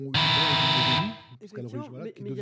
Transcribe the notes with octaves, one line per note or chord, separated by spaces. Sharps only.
D#3 E4